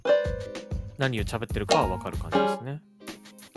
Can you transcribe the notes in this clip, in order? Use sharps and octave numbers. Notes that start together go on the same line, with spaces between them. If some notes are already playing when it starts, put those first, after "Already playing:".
B4 C5 D5
A#3 B3 D#5 G#5 A#5
F3 G3 C#4 G#4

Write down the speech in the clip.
何を喋ってるかはわかる感じですね。